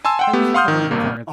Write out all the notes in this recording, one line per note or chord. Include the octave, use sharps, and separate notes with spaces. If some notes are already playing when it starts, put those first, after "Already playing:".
G#5 A5 C6 E6
F#5 G5 C6
A3 B3 G4
F5 F#5 C6 D#6 F6 G6
G#1 D#3
G#1 G2 A#3